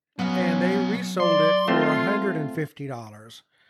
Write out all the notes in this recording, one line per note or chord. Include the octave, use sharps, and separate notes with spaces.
B1 F#3 B3 C#4 F5
D5 C6
A3 C4 F4